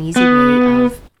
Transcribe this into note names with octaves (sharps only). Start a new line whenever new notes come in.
B3